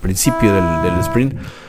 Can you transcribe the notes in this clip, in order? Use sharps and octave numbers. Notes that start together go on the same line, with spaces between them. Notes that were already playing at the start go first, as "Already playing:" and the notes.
E4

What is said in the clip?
principio del, sprint.